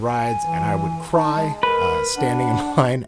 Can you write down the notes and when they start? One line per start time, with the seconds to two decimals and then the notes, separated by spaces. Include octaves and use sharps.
0.05 G#5
0.43 E3
1.13 D#4 A5
1.37 G#3
1.63 A#4 B4
2.17 D4 F#5